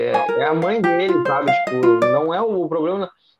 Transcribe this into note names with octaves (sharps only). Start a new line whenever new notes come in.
G#5
A#4
F5
G4
F4
C5
F5
D#5
F4
D5